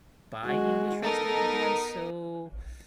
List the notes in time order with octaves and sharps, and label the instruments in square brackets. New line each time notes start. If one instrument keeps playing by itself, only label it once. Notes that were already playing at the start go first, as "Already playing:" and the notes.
[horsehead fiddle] G#3 F#4
[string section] B3 D#4 A#4 [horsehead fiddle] A4